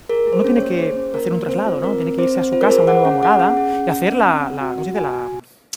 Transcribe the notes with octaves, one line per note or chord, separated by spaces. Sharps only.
G#4 A#4
G#4
C5
C#4
C#5
A#3
G#4 C5
C#4
A#3 A#4
A#3
C4 C5
F4
C4 A#4
C4
C4 C5
C4
F4 C5
A#4
G#4 C5
G#4 F#5
C#4
G#4 F#5
C#4
G#4
C#4
C#4
C#4
C4
C4
F#4
F#4
F#4 G#5
F#4